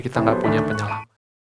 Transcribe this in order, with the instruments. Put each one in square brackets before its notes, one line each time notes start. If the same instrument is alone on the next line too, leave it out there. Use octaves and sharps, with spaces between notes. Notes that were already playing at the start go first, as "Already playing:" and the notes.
[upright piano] D2 A2 C3 E3
F#3 B3 G4 A4 C5
D2 D#3 A3 D4 B6
C#6 F#6
A5 C#6 D7 D#7